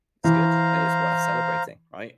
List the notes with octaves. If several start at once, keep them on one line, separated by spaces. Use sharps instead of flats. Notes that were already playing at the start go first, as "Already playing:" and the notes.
E3 C5 F5 A#5